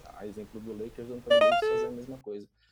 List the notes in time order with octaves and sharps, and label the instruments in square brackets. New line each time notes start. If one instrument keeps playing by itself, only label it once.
[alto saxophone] D5
D#5
F5
A4